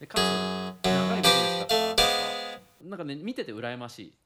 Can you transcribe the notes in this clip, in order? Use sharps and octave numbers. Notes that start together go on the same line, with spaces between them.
F#2 G#4
F#2 F#3
F3 G4 B4 C5 A#5 D6
A3 F5
G#3 B3 C5 F5 D6